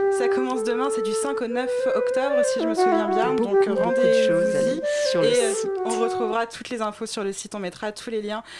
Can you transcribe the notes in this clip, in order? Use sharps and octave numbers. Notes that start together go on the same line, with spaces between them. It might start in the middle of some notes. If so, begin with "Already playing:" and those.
Already playing: G4
A4
B4
B4
C5
B4
C5
D5
C5
E4
F#4
E4
F#4
A4
G4
C5
C5
D5
C5
B4
G4
A4
G4
F#4